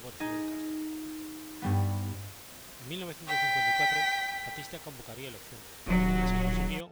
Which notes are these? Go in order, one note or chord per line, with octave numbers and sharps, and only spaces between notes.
D#4 G#4 D#5
G2 G3 B3
G5 B6
D#1 F#3